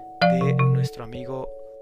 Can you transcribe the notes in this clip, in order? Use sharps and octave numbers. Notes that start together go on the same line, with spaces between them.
F3 D5 F5
C3
C3